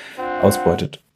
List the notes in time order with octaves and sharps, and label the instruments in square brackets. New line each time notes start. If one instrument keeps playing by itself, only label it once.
[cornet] C4 [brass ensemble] D4 F4 F#5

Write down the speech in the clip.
ausbeutet.